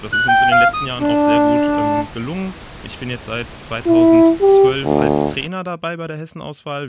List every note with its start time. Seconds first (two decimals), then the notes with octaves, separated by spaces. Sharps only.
0.13 F#6
0.28 G5
0.52 F5
0.73 D#6
0.99 D4
3.87 E4
4.41 G4
4.85 D2